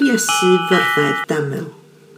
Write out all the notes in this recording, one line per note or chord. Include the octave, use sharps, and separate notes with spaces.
F#6
G#5 D6 E6 D#7 F#7 G7
D6 E6 F#6 A#6 B6 G7
B6